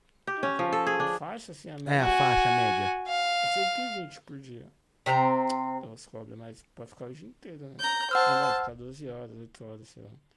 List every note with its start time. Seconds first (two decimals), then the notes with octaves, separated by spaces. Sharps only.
0.27 G4
0.43 C#4
0.59 F3
0.72 A4
0.87 G#4
1.00 D4
2.01 F#4 G#5
3.08 F5
5.06 C3 C4 A4 A#5
7.80 A#5 G6
8.11 C5 F#5 A5 E6 F6